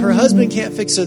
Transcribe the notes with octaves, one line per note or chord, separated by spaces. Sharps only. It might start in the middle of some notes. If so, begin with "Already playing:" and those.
Already playing: A#3
G3